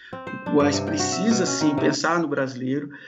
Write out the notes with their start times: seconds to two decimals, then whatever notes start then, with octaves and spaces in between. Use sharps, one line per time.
0.13 C4
0.27 C5
0.46 D4
0.60 G2
0.74 C3
0.87 G5
0.99 F#4
1.12 E5
1.31 B2
1.47 C#4
1.61 D#3
1.78 C3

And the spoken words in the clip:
o Goiás precisa sim pensar no brasileiro,